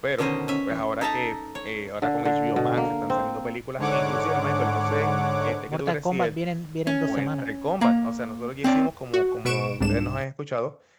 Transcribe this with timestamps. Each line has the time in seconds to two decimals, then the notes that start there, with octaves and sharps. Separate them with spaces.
0.18 B2 D3 D#3 C#4 C5 D#5
0.48 C#4 E5
1.01 D#4 A4 E5 A5 A#5
1.55 C#5
2.02 D3
2.25 D3
2.56 B2
2.77 A#3
3.10 C4
3.78 G#2 D3 C#5 F#5 D6
6.87 C#4
7.81 A#3 A#5
8.64 C4 C#5 D5
9.14 F#4
9.45 B2 B4 C#6 D7 E7
9.80 C2 G#2 D4 E7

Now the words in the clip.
Pero, pues ah. ahora que eh, ahora con HBO Max están saliendo películas, e inclusive Michael, no sé, este, Mortal Kombat vienen, vienen dos semanas. El Kombat, o sea, nosotros ya hicimos como, como ustedes nos han escuchado,